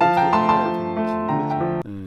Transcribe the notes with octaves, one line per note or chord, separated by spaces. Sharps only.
F3 F5 A5
G5 A#5
A3 A5 C6
A5 C6
F3
A3
D3 G5 A#5
E5 G5
F3